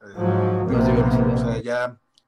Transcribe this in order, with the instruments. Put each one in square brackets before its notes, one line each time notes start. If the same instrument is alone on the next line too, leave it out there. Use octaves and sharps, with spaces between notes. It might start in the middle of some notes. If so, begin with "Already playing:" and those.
[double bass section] G#2 F3 F#3
A#1 C3 A#3 B3